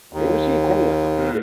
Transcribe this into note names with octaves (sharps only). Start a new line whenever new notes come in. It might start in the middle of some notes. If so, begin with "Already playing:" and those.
D#2